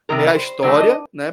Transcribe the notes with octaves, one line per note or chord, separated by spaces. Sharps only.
C3 D#3 G3 A#4
C5
D3 F#3 A3 D5
D#5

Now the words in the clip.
é a história, né?